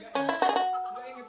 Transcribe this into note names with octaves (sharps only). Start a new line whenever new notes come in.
C#4
E4
F#4
G#4
F#4